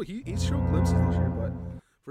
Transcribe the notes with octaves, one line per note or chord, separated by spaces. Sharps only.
B1 F2